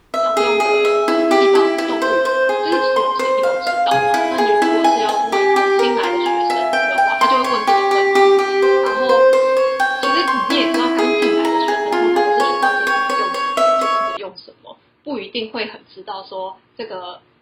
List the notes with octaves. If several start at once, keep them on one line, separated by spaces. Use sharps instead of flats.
E5
G#4
G#4
E5
E4
G4
E4
E4
C5
C5
G#4
C5
C6
C5
F5
F5
G#4
E4
G#4
E4
G#5
G#5
G4
G4
A#4
F4
G#5
E5
G5
G5
C6
C#5
G4
G4
G4
G4
C5
C5
C5
C5
C#5
G5
C#5
C6
E4
E4
G#4
E4
A#5
G#4
F4
G#4
C#5
G5
C#5
C#5
C#5
E5
C#5